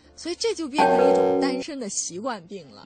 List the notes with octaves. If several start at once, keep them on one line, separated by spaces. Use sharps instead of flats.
F#2 C#5 G5 A5
B4